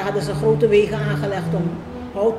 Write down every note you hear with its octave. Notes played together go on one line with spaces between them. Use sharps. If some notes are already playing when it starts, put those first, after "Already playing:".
Already playing: D3
D3
E3
B3